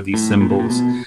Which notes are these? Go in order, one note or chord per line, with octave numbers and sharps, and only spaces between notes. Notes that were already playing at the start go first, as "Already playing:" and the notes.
A2
A#2
B2
A#2
B2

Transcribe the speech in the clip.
these symbols.